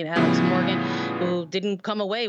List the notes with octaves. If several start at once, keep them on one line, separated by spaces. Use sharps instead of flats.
A2 C#3 E3 F3 G3 B3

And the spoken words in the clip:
in Alex Morgan, who didn't come away